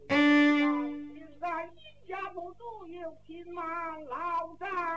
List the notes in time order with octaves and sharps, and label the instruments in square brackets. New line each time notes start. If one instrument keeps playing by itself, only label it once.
[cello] D4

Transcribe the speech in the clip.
但现在您家不足，有亲王，老丈